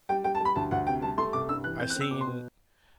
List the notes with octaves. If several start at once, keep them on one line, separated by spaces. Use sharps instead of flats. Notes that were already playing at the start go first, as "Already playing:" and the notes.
G3 G5
G3 G5
A5
G3
B5
D2 A5
D2 F#5
C3 G5
G3 A5
A3 C6
C2 D6
G2 E6
E3 F#6
C4 G6
F#6
C4
E6
B2 D6
C6
B2